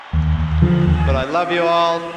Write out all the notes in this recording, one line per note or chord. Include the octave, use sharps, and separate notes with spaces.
D#2
D#2
D3 F3
D#2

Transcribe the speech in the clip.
But I love you all.